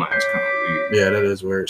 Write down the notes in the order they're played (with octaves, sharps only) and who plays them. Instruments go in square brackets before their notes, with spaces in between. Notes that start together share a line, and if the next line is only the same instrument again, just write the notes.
[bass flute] C#5 [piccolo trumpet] D6 [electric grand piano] G6 C7 [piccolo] B6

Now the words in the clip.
like that's kind of weird Yeah, that is weird.